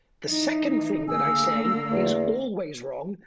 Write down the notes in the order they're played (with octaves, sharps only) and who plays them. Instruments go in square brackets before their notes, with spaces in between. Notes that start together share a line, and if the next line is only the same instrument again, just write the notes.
[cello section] E3 D#4
[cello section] D3 A#3 [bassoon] G#4 [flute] E6
[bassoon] E2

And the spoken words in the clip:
the second thing that I say is always wrong.